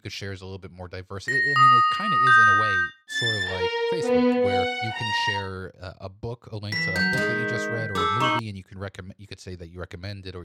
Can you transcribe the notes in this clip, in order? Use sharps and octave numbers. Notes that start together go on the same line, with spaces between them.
A#6
D#6
G6
A6
A#4
B3
F#5
A#5
E3 B6
F#3 G6
D#3 G#3
G#4 A4 D6 E6
D#4 A#5 C#6 F#7